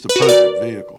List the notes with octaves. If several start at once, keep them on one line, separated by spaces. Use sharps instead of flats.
B4
F#4
A#4
D5